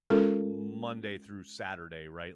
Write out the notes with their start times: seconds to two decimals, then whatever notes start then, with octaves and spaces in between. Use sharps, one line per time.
0.10 G#3 C#4 F4 A4 A#4